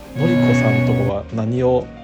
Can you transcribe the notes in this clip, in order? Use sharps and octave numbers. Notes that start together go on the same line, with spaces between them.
B2 D#3 B3 C#4 C#5